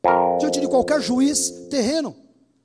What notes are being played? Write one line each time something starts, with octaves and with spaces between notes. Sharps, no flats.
F2 A#4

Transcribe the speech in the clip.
diante de qualquer juiz terreno.